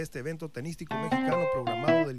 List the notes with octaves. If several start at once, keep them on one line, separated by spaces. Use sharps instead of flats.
A3
C4
C5
F4
E4